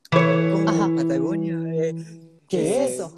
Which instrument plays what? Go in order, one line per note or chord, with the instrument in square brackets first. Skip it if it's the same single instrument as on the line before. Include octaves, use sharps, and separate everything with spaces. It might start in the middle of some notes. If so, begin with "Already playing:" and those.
[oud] E3 C#5